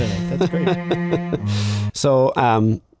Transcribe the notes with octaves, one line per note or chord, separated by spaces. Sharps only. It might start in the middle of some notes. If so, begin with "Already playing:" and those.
Already playing: F3
F3
G#2